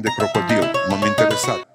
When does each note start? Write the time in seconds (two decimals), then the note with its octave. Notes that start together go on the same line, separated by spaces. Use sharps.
0.07 A#5
0.20 E5
0.35 F3
0.49 D#4
0.62 E4
0.74 C#5
0.90 A3
1.02 C#5
1.18 D#4
1.31 B4
1.43 F#4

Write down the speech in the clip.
de crocodil. M-am interesat.